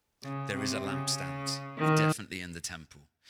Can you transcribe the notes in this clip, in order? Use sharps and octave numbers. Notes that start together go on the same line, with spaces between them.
C#3
C3
C#3
D#3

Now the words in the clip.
There is a lampstand. We're definitely in the temple.